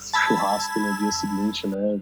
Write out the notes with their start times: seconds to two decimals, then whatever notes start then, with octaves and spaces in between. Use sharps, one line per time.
0.14 A5 B5 E6 G#6